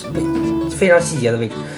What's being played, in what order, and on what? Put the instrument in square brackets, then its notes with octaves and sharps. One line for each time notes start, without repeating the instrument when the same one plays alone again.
[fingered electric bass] D2 C#3 [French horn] E4